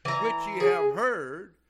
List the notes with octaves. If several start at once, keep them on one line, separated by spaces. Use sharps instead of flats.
E3 A#5
G#4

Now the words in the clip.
which ye have heard,